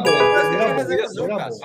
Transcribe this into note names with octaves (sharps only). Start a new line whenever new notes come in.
G#4 B4 G#5 D6 G#6 D7 F7
G#4 B4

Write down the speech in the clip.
bom, era bom.